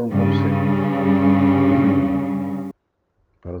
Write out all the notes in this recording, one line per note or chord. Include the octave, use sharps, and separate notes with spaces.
G2 C#3